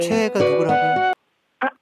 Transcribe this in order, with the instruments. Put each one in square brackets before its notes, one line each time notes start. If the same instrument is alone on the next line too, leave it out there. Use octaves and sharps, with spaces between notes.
[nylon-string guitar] B3
F#4 B4 D5
[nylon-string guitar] B3 [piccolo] F#5
[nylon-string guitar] F#4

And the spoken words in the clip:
최애가 누구라고요?